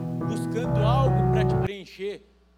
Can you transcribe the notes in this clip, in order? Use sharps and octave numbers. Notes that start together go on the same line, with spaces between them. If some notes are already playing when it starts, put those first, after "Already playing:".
Already playing: B2 E3
E3
C2
F#3
A2